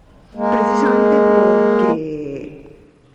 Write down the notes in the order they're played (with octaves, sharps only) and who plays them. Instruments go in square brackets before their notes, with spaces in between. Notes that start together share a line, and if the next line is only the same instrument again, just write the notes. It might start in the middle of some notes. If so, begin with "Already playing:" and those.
[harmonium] G#3 A#3